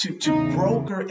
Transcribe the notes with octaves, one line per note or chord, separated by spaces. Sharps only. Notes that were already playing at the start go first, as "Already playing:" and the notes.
E2 C#3 E3 D#4